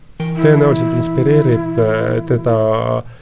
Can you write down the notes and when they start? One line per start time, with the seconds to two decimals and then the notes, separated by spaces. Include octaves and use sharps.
0.20 E3 A#4 G5
0.36 E4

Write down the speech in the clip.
tõenäoliselt inspireerib teda